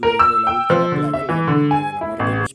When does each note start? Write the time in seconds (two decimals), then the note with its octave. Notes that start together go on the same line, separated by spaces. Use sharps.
0.03 A#4
0.19 E6
0.47 G5
0.70 F3
0.92 D3
1.13 E5
1.29 E3
1.47 D3
1.71 G#5
2.01 E4
2.19 A1